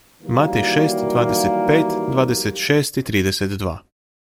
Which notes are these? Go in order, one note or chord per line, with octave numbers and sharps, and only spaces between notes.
D#3 E3 F#3 G3 A#3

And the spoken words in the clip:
Matej 6, 25, 26 i 32.